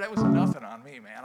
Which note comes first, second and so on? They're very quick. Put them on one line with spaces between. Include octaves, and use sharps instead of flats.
A3 C#3 F#3